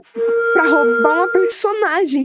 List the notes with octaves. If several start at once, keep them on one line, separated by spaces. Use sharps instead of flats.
A#4